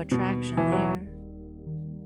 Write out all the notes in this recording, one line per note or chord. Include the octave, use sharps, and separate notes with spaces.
B2
E3
F#3